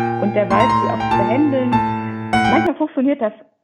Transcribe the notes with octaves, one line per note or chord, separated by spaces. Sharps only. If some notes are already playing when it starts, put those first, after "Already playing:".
Already playing: A#2 G5
A2 C6
A#5
C6
G5
A#2 A5
A2 A5
A2 F#5
G5